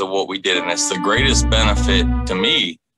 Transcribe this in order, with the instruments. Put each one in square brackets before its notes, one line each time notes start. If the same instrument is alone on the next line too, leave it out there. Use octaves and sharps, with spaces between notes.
[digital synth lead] D4
[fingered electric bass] B1 A#2
[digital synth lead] B3
A#4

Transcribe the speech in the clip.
of what we did, and it's the greatest benefit to me